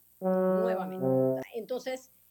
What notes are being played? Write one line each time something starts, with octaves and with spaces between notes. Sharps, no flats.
F#3
C3